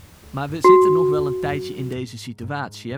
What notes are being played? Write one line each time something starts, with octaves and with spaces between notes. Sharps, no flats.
F#4